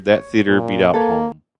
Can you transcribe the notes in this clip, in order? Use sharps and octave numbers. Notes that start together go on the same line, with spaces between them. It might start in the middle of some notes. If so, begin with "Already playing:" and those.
C#5
A#2
A#3 A4 B4 C#5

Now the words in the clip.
That theater beat out home.